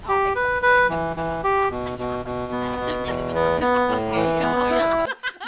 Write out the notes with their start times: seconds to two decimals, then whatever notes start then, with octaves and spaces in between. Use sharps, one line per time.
0.09 G4
0.35 B4
0.62 B4
0.89 E3
1.16 E3
1.44 G4
1.71 B2
1.99 B2
2.26 B2
2.52 B3
2.79 B2
3.07 E2
3.35 B3
3.61 B3
3.88 A2
4.16 E3
4.42 B3
4.71 E4